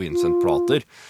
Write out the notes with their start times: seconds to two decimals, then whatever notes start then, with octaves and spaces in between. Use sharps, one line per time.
0.11 F4